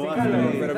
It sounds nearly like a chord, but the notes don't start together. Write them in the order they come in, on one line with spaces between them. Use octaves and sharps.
B3 B2 F#3 A3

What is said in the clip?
sí probaste sí Pero